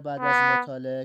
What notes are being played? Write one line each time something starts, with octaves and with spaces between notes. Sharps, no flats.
B3